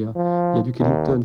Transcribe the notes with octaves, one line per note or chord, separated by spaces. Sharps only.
F3
D#2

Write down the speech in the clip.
et à, et à Duke Ellington.